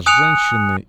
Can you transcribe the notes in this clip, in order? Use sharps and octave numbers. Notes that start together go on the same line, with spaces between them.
G#5 D#6 F#6 C#7 F7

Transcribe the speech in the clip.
женщины